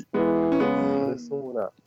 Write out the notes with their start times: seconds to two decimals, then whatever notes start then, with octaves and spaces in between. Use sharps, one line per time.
0.14 E3 G#3 B3
0.52 C#4
0.60 C#3 G#3 B3